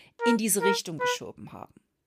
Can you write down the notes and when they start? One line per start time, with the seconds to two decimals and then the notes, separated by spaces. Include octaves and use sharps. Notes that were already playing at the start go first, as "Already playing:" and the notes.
0.21 A#4
0.61 A#4
1.00 B4